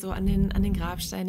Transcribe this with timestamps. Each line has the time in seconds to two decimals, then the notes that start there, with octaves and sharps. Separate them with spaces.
0.11 D3
0.26 E3
0.42 E3
0.57 F#3
0.72 E3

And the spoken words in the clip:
so an den, an den Grabstein